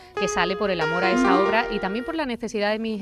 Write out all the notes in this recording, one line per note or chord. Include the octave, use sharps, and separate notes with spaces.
G#4
A#4
F4
G4
A#4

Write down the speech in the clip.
que sale por el amor a esa obra y también por la necesidad de mis